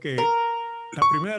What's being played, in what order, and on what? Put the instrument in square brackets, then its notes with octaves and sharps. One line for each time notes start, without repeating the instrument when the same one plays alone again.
[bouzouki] A#4
[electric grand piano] C#6